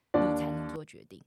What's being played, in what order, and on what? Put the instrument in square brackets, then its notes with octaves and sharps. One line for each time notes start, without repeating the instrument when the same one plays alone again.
[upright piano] D#2 D4 D5